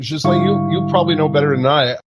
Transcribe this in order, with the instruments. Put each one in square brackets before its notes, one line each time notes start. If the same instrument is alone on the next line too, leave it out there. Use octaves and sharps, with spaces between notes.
[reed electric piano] G#2 D3 G3 E4 F5 C#6